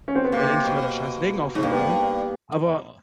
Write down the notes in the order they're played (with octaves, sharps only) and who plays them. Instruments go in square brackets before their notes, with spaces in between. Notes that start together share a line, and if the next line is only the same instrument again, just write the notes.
[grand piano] C#4
C4
B3
[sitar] C3 [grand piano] A#3
[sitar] B2
G#2
[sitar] G2 [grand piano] A#3
[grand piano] B3
A#3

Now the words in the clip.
also wenn endlich mal der scheiß Regen aufhören würde, aber oh.